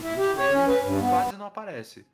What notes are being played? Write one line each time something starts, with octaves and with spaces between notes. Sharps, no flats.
E4
G4
C#5
C#4
B4
G2
B3